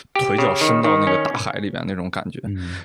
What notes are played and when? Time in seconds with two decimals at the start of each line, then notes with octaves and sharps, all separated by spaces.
0.15 G4
0.38 C#3
0.61 D#3
0.84 D#3
1.07 C#4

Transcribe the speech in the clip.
腿脚伸到那个大海里边那种感觉，嗯。